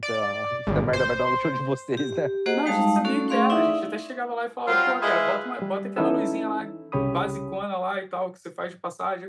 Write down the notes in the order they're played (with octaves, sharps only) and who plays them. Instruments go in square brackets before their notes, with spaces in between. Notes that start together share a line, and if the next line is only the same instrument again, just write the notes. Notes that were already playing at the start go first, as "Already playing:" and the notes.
[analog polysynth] D5
G#1
C5
[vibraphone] G4
A#3 F#4 G#4 C5 D#5 F#5
G3 G#3 D#4 F5 A5
A3 C#4 F#4 A4 D5
A3 G#4 D5 F5 C6 C#6
D#4 E4 D5 E5 F#5
[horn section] F#3 G3 C4 F4
G#3 E4 F4 G#4 B4 E5
[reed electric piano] G3
E3 C#4 D#4 E4 A4 E6
C2 C#3 G4 C#5 B5 D#6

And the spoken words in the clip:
pra. Isso da merda vai dar no show de vocês, né? Não, a gente sabia que era. A gente até chegava lá e falava, pô, cara, bota, uma, bota aquela luzinha lá, basicona lá e tal, que você faz de passagem.